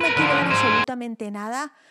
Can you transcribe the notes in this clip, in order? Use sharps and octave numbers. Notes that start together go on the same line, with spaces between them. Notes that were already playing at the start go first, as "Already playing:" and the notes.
A#4 B4
D3 F3
G#4 C5